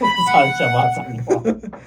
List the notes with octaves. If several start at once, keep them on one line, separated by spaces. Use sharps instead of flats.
B5
B5
F#5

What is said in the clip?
想把它脏话。